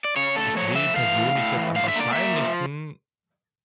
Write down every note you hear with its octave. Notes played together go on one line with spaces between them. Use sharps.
D5
C#3 C#5
A3 A4
F3 C#5
A3 E5
E3 F5
A2
A2
E3
D3 F5
E5
A#3
D5
A#3 E5
F3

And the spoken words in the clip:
Ich sehe persönlich jetzt am wahrscheinlichsten,